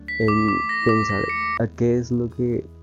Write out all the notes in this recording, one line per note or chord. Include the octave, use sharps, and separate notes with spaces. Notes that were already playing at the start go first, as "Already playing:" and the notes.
B6
D6
D6
A#6
D6
A#6
C#7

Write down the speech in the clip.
en pensar a qué es lo que